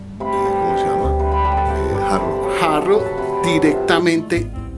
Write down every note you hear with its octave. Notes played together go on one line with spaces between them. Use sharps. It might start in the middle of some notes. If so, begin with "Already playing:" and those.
C3 B4 B5
G3 A4 A5
C3
G3
C3 B4 B5
B4 B5
G3 A4 A5
B5
A4 A5
C3 G4 G5
G3
B5
C3 A4 A5
B5
F#3 A4 A5
C3 A4 A5
A4 A5
F#3 B4 B5
A4 A5
C3 B4 B5
F#3 A4 A5
C3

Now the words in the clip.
eh, ¿Cómo se llama? Eh, jarro. Jarro directamente